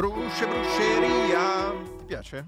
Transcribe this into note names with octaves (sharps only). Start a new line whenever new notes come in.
E3 F#3 E4